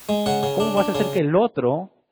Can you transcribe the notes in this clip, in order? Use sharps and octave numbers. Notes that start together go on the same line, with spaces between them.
G#3
C#3 F#5
C#3
D4
D4
C#3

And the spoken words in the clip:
¿cómo vas a hacer que el otro